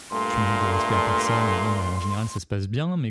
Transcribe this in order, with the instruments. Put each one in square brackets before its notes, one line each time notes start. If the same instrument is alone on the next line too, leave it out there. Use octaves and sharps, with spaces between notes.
[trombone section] G2 A#2 A3 [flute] C6